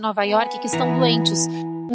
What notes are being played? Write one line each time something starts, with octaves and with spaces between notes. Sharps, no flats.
B3 G#5
E3 E4 A#5